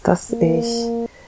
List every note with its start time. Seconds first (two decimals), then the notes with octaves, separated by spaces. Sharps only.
0.31 A#3